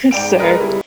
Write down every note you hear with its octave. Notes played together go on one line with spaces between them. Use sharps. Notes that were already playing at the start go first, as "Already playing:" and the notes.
G#2 D5 G5 D7
G#4 A#4 B4 D#5
G3 E4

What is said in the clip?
So